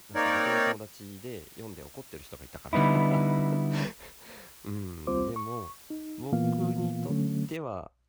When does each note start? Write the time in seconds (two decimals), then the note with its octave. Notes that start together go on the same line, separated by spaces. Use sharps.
0.15 A#3 C4 D#4 A#4 C#5 D5
2.73 D3 G3 B3 D#4 E4
5.07 C2 G3 C4 F4 C5 D6
5.36 C#6
5.90 D#4
6.32 A#2 E3 A#3 B3 F4 F5
7.09 D3 F#3 A3 C#4